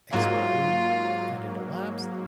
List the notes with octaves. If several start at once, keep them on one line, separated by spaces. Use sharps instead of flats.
G#2 F#3 A#3 F4